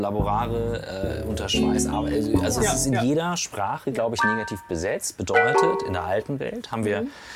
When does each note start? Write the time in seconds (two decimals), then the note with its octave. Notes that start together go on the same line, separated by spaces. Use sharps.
0.19 G#1
1.03 D#2 A2
1.54 D2 A3 C4 F#4
1.93 D4
2.34 F2 C#4
2.57 F1 C3
4.19 A#5 D6 G6 A6
5.34 A#4 F#5 F#6 B6 D7
5.55 G4 A5 A#5 C#6